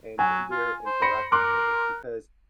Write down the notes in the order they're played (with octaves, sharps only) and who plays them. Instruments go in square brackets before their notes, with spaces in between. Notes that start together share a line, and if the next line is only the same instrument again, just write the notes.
[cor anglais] F#3 [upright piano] G#5
[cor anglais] F4
C5
[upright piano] B5 A#6 C#7
[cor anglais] A#4 [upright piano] C6 D6 F#6